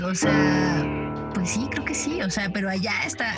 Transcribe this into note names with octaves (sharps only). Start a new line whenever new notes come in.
D1 D3 C5 F#6 G7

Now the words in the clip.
O sea, pues sí, creo que sí. O sea, pero allá está.